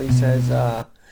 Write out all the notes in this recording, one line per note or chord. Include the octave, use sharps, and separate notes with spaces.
B2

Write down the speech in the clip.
He says, uh,